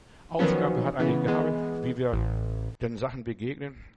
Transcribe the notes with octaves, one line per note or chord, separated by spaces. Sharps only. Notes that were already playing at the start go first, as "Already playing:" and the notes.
D#3 F3 F#3 B3 C#4
C#3 E3 B3
E3 G#3 B3
A1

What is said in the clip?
Aufgabe hat eine Gabe, wie wir den Sachen begegnen.